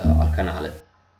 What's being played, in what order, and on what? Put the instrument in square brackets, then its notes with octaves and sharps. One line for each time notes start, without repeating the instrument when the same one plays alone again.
[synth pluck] D#2